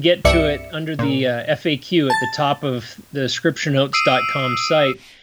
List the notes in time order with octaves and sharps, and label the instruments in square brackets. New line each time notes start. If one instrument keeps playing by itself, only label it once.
[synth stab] C2 G2 D5 E5 C#7
A#2
A5 A6
[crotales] D#6 E6 C7 D7 D#7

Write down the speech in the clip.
get to it under the uh, FAQ at the top of the scripturenotes.com site.